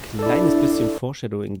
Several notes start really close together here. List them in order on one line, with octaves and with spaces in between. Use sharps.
A4 D5 E4 D4